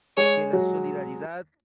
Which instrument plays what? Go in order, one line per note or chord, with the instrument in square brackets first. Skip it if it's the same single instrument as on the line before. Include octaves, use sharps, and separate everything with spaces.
[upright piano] G#3 G#4 [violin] C#5
[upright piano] F#3 F#4